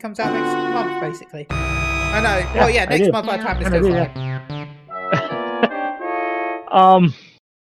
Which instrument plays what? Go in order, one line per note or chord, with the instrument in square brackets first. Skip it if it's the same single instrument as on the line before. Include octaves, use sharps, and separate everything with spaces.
[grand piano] D3 B3 C4 [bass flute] F4 [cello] F#4 [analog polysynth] F#5
[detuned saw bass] C2 [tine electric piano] G2 D3 D#3 [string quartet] E4 D#6
[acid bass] A3
B1
C3
C3
D3
[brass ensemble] F#2 E5
A#3 B3 F4 A#4 D5 G#5
C4 D4 D#4 G4 C5 C#5
E4 F4 G#4 A4 C#5 D#5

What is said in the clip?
comes out next month, basically. I know. Yeah, well, yeah, next do. month by the time this Kinda goes do, yeah. live. um,